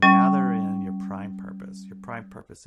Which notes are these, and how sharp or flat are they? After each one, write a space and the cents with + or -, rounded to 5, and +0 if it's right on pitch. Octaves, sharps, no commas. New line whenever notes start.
G3 -30 C#4 +0